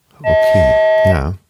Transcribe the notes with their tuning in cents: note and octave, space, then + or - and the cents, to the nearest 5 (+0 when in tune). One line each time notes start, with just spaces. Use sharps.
D#5 +40 A5 +0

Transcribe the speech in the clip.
Okay, ja.